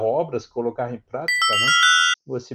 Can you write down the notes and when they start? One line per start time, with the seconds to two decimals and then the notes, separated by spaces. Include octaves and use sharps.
1.28 B6
1.42 E6
1.53 F7
1.68 F6
1.83 F#6
1.99 F6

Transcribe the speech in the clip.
obras, colocar em prática, né? Você